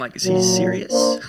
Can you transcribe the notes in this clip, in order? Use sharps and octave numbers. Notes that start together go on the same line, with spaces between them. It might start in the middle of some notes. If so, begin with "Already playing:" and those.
A#2 F#3
A#3 D4 C5